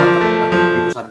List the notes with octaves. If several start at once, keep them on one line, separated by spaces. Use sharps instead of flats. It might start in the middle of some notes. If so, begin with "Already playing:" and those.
Already playing: F3 A#4 D5
A3
F3